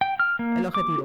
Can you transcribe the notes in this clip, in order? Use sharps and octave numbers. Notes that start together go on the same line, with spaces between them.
G5
F6
A#3
D6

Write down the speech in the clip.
el objetivo.